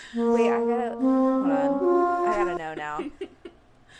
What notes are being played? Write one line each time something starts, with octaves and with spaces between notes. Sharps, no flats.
A#3
C4
C#4
F#4
F4